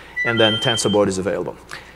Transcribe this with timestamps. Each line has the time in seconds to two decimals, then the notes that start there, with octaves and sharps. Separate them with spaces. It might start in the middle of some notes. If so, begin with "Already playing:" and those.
0.17 B6
0.27 F6
0.37 G7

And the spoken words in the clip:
and then TensorBoard is available.